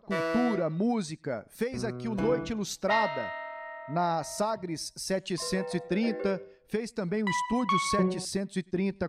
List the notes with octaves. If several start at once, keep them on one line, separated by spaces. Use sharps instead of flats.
E3
B2
C2 D3 E3
D#5 E5 A#5 A#6 C7
B4 E5 C6
B4 D#5 G5 A#5
F5
B4 C#5
D#4 F#4 B4 D#5 G5
G4 B4 C5
B5
C#6
F#3